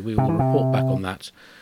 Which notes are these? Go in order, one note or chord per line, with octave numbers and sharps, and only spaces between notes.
C3
E3
C3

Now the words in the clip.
We will report back on that